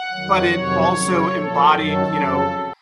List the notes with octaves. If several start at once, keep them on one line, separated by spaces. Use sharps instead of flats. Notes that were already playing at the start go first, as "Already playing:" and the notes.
Already playing: F#5
F2 D#3 F#3
F2 C3 D#3 F#3 C#5
F#2 C#3 F#3
A#2 F3 A4
F#2 D#3 F#3 A4
F2 C#3 F#3